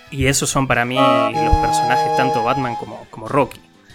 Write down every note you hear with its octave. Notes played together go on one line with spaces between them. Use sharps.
C#4 D#5 E5
D#3 G#5